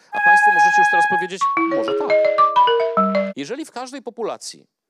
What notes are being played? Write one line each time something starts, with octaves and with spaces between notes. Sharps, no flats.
G#5
C#6
E4
C#5
G#4
D#5
D5
D6
B5
A#4
E5
G3
D5